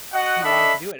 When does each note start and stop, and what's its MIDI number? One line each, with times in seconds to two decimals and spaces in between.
0.13 0.43 66
0.13 0.43 75
0.13 0.43 78
0.44 0.73 62
0.44 0.73 69
0.44 0.73 75
0.44 0.73 76
0.44 0.73 83